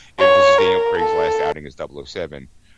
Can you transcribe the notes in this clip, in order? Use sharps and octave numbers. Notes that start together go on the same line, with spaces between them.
C#5
A#4
A4